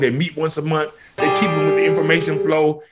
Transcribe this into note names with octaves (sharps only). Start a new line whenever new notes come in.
G3 G4 G#4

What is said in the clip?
They meet once a month. They keep them with the information flow.